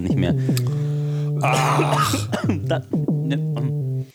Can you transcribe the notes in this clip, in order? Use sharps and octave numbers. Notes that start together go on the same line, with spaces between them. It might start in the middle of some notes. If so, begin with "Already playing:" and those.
C3
C3
B2
D3
C3
D3
G#2
G2
C3
D3
D3
D#3
D3
C3